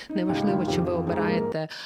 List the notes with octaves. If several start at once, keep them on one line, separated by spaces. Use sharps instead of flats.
D#4
C#2 G4
D#3 F4
F2 G4
F3
G#2 G#4
A#3 A#4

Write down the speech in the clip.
Неважливо, чи ви обираєте